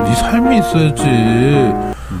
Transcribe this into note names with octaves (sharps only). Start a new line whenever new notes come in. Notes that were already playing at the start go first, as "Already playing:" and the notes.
Already playing: A#3 F4 A#4
A#3
F4 A#4
A#2
G#3 D#4 F#4
A#2
G#3 D#4 F#4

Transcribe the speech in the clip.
네 삶이 있어야지.